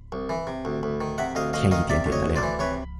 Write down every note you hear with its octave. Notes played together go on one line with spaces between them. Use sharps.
C2
E3
C3
D2
D2
D#3
C3 E5 F#5
D2 D#5 F5
D2 D#5 F5
D#3 D#5 F5
C3 D5 E5
D2
C#5 D#5
D2
C5 D5
E3
C3 B4 C#5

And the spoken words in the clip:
天一点点的亮了，